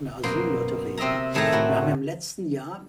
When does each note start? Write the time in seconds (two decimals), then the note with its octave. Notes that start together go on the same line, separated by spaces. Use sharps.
0.23 F#2 B2 A#3 C5
0.97 C3 C4 D#5 E5 A#5
1.34 A2 D#3 A3 G#4 A5 A#5
1.52 A2 F#4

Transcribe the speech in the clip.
eine Asyllotterie. Ja? Wir haben im letzten Jahr